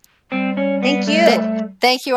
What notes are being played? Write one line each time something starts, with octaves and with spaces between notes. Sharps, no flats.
G3 C4
C#4
B3
A3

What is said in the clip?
Thank you. Thank you.